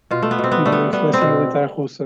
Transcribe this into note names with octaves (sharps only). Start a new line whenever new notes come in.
B2 F4
A3
B3
B2
C4
B3
G3 A3
B3
G3 B3
C4
B2